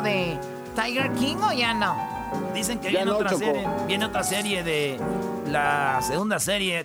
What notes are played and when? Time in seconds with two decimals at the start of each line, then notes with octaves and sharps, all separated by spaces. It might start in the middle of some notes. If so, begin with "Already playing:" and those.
Already playing: C#3 F#3 B3 G#5
0.98 A2 E3 G3 B3 D#4
1.65 A#5
1.82 A5
1.98 G5
2.16 G5
2.32 F#2 D#3 G#3 C#4
3.64 G2 E3 G#3 B3 D4 G#5
4.15 F#5
4.98 F#2 D#3 G3 A#3
5.65 G5
5.87 A5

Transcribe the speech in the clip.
de Tiger King o ya no? Dicen que viene otra serie. Viene otra serie de la segunda serie.